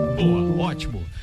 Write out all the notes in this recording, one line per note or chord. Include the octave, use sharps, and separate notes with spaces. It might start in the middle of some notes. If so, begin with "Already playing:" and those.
Already playing: D#2 D5
F3
D#3